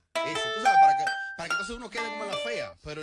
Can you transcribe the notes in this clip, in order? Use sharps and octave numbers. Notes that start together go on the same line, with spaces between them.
E4
A4
G5
G6
F6
D4
D5